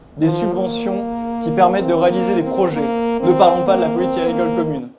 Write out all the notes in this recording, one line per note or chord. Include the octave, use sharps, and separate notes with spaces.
F3
A#3
C4
A#3
C4
A#3
C4
A#3
C4
A#3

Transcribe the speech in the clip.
des subventions qui permettent de réaliser des projets. Ne parlons pas de la politique agricole commune.